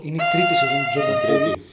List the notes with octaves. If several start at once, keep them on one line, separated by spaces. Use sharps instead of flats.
F5
D#5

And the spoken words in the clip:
Είναι η τρίτη σεζόν του Jordan Η τρίτη, Poole.